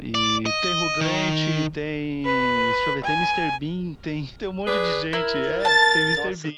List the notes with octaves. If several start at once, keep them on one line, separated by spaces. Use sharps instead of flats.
D5
D#5
D#3
B4
G#5
D4 G#4 B4
E4 A#4
A5 A6